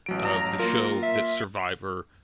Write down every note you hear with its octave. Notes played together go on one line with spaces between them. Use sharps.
A1 F#3 D7
A#5
A#3 F4 A#4
E5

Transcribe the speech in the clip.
of the show that Survivor